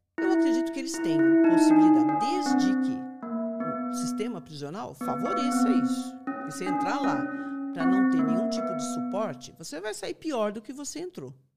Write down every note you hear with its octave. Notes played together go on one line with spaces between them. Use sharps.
E4
E4
E4
D#4
D4
D4
C4
A#3
B3
B3
B3
C4
C#4
D4
C#4
C4
A#3
B3